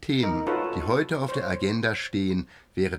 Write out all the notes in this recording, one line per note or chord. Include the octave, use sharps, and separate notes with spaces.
D#4 A#4
D#4 F4 F#4 A4 B4 C#5
C5 C#5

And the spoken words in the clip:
Themen, die heute auf der Agenda stehen, wäre